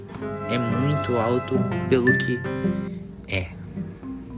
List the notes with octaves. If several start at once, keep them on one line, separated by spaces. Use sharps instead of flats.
G#3 G#4 C5 E5
F3
A6
G3 C4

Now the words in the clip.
é muito alto pelo que é.